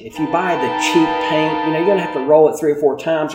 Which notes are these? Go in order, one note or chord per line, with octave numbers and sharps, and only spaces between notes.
D#4 A#4 B4 F5 G5 A5